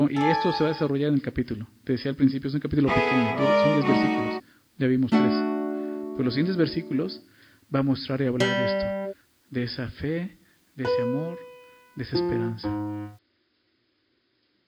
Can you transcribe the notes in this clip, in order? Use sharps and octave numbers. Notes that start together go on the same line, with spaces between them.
A4 D5 G#5
B3 E4 G#4 A4
G#3 A#4 D5
G3 A3 D#4 F#4
A3 D4 F#4 D5 E5 F#5
G3
B4
F3
G#2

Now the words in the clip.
y esto se va a desarrollar en el capítulo. Te decía al principio, es un capítulo pequeño, son 10 versículos. Ya vimos tres. Pero los siguientes versículos va a mostrar y hablar de esto. De esa fe, de ese amor, de esa esperanza.